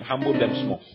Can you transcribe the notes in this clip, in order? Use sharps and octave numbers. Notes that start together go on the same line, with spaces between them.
D#4
C3 D#3 C4 D4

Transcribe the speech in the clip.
humble them small.